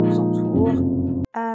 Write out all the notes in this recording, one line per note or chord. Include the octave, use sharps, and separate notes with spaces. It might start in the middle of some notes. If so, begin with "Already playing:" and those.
Already playing: A#2 F3 G#3 D#4
F#1 F2 C3